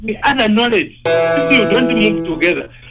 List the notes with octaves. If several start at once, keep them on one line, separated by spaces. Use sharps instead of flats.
E3